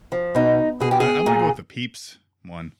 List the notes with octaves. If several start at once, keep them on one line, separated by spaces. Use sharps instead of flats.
F3
B2 D#4
B2 G#4
G4
G#4
A#2